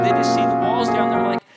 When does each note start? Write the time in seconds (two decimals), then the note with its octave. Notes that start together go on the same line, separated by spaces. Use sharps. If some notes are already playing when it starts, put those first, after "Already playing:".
Already playing: B2 F#3 A#3 F4 F#4
0.10 C#4 G#4
0.28 A#3
0.36 F4
0.45 A#3
0.62 F#3 F#4
0.79 A#3
0.88 G#4
0.96 A#3
1.14 F#3 A#4